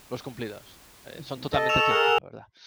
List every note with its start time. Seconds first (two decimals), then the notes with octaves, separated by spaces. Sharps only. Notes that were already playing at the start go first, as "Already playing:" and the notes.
1.53 A4 D#5
1.69 A4 C#6 E6 E7 F7
1.90 G#4 A#4 F#5